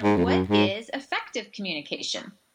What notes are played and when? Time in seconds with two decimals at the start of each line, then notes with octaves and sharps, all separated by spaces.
0.03 G#2
0.17 F2
0.25 F#2
0.48 G#2